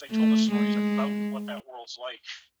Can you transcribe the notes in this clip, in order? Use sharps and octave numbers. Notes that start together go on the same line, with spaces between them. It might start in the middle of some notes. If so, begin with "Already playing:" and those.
A3
G#3